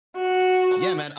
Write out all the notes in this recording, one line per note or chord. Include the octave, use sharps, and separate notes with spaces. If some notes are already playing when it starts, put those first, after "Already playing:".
F#4